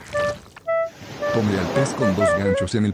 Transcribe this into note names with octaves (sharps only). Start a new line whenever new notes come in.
D5
E5
D5
C#5
D5
E5
D5
B4
C#5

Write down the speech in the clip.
Tomé al pez con dos ganchos en el